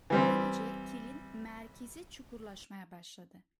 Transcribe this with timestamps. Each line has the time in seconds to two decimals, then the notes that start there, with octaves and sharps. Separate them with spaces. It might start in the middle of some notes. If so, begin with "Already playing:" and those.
0.10 E3 G3 C4